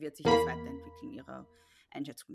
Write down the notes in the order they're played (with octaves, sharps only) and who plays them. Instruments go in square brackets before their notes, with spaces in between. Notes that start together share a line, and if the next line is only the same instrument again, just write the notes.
[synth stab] E2 A#3 B5